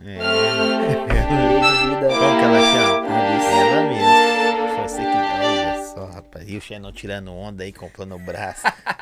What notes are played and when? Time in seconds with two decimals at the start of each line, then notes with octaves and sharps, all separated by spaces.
0.21 A3 C4 G4 F6
1.16 D4 G4
1.63 E6
2.10 A#3 E4 G4 D6
2.57 D6
3.05 A#3 D4 G4
3.52 A#5
3.99 A#3 D4 A4 A5
4.94 D4 G4
5.41 D5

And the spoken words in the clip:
É. Beijo, vida. Como que ela chama? Alice. Ela mesmo. Foi você que. Olha só, rapaz. E o Xenon tirando onda aí, comprando o braço.